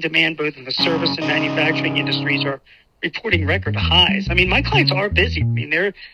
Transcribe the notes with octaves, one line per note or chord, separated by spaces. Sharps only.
F#2 C#3
C#3 D#4
F#2
G#2
E2
G3
B1
A#1
C#3
E2
A#2